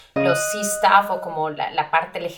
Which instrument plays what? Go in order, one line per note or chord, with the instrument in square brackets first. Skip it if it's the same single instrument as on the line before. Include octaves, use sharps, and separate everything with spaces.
[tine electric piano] C#3 [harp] D#5
[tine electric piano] F#6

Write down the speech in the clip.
los C-staff o como la, la parte,